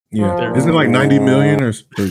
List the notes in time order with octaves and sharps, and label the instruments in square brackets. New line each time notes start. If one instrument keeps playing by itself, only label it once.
[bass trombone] F3
A#2
G#2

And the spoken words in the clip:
Yeah, there. isn't it like ninety million or, or